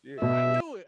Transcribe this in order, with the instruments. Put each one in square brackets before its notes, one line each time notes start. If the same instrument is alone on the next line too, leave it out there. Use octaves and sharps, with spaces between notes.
[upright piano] B2 [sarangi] E5